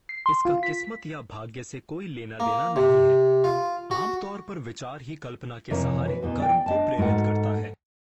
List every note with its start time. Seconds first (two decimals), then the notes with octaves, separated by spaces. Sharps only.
0.09 C7
0.26 C6
0.45 F4
0.63 B6
2.40 A#3
2.76 C3
3.44 F4
3.91 F#4
5.70 F2 C3 E3 A#4 C#5
6.05 F#4 B4
6.23 E2 B2 E3
6.39 D5 G5
6.66 D4 D#5 A5
6.98 G#2 A3 F#4 A#4 F#5